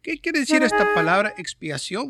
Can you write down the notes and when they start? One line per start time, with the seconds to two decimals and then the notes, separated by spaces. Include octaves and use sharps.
0.49 D#4
0.59 D#4
0.70 G#4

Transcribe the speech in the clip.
¿Qué quiere decir esta palabra expiación?